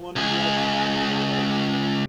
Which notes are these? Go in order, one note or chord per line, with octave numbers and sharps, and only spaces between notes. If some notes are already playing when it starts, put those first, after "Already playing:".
C#2 G#4